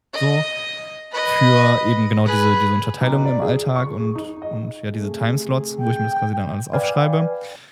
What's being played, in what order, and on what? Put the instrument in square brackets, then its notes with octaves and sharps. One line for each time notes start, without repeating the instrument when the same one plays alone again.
[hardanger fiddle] D#5
B4 D#5
G#4 B4
[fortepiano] B1
D5
G#4
C#6
G#4
D#4
D#5
[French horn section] C3 A3 G#4
[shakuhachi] G5
[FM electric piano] B4 D5 F5 G5 G#5